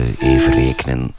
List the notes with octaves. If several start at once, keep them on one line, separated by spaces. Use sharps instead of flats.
E4 G#5 A5